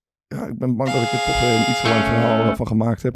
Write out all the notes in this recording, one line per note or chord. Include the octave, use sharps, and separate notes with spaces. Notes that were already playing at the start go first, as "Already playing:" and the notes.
G#4 F5
A3 C#4